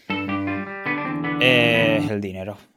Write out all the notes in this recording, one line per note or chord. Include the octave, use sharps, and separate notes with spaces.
G2 A4
G2 G4
G3 F4
G3
D3 B3
D4
E2 C4
D3 B3
E2
E2
B3
D3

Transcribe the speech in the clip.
Eh, el dinero.